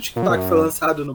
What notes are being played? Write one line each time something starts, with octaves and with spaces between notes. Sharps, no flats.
A#2
F#3
A#2
F#2